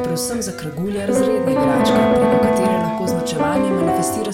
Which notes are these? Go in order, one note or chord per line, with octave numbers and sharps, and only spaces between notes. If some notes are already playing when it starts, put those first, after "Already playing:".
Already playing: B3
B3
C4
C4
D4
C4
B3
A3
B3
A3
B3
A3
B3
A3
A3
B3
D4
C4
G4
E4
F#4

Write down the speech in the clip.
predvsem za kragulja razredna igračka, preko katere lahko z nočevanjem manifestira